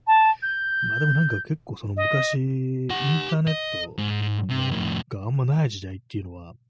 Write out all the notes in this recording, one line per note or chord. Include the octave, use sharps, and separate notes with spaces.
A5
G6
D#5
G4 F#5
D#5
G#2
C3
F2 A2